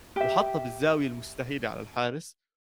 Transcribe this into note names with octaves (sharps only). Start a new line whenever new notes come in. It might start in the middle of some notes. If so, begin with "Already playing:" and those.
G4 E5